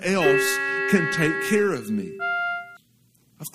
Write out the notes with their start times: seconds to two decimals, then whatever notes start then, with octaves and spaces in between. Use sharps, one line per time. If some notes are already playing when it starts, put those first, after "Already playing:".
0.22 C#4 G4 E7
2.21 F5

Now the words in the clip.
else can take care of me. Of